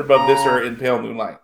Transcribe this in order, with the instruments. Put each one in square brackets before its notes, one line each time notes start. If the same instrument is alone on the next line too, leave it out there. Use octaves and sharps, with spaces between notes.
[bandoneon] C#3 A#5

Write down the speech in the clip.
above this or in Pale Moonlight.